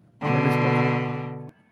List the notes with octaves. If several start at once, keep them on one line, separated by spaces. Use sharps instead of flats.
B2 D3